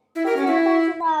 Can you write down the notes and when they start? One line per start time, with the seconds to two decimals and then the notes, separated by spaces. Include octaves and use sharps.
0.15 E4
0.26 A#4
0.37 C#4
0.47 E4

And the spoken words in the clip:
大家担心地